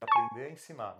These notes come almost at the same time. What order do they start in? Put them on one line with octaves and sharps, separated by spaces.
A5 C#6 G#5